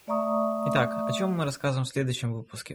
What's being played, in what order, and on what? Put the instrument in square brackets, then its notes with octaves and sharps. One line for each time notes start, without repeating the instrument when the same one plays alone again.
[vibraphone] A3 D5 E5 A#5 C#6 D#6